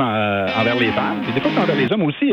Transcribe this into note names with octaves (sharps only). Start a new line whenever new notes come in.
C4
G#2
F2
D#3 G#3